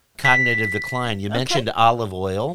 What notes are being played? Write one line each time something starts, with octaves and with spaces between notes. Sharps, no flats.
B6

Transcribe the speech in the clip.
cognitive decline? You mentioned olive oil.